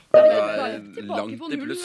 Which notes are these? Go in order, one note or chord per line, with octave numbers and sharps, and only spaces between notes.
D#5